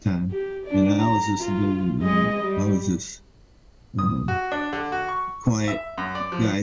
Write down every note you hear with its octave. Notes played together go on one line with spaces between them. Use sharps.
G4
D4 D5
A#5
F4
G#3 D#5
G3
D#6
F#4
D4
D3
F#4
C#6
E5
F#2
D5
F3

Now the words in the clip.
time, and I was this little. Um, I was this um, quiet guy